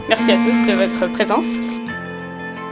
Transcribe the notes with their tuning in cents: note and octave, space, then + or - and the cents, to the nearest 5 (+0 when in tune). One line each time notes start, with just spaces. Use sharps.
A#3 +10
A#3 +15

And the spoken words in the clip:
Merci à tous de votre présence.